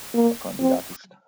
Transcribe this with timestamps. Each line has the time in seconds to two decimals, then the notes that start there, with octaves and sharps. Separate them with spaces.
0.14 A#3
0.59 C4